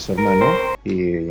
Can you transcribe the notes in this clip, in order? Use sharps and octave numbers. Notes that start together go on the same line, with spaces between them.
A#4
C5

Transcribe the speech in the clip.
su hermano eh,